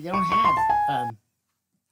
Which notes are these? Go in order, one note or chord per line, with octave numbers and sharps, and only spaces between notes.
C#6
C#6
C6
A5
G#5